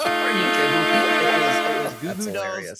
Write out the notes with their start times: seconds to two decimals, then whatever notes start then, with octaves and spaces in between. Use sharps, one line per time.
0.06 A3 D#4 F4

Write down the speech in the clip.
Are you kidding? It was it was Goo Goo Dolls.